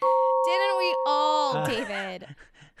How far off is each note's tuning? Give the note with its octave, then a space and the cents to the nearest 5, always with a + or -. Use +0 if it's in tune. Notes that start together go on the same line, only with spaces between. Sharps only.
C5 +0 A#5 +0 C#6 +0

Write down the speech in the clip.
Didn't we all, Uh, David?